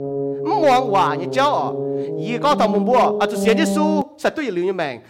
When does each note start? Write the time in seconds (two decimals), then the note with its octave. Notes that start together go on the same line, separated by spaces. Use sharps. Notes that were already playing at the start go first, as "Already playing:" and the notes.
Already playing: C#3
0.35 C#3
1.21 C3
1.63 C#3
2.06 D#3
2.48 G3
2.90 G#3
3.32 G3